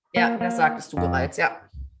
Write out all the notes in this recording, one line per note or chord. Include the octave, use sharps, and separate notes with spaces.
A#3
A#3
F2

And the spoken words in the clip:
Ja, das sagtest du bereits, ja.